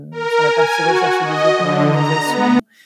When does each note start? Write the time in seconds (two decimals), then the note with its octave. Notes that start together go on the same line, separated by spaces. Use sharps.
0.12 A#4
0.51 G#5
0.82 F#4
1.24 D#5
1.56 D3
1.91 A#5
2.23 B3